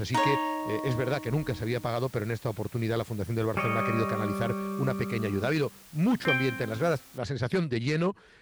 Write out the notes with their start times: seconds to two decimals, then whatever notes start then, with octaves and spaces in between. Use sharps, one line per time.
0.14 D#4 C#5
3.57 G3 C#5 D#5
6.25 C4 G5